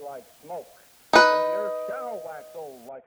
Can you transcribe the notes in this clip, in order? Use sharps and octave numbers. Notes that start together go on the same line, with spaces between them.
D#4 B4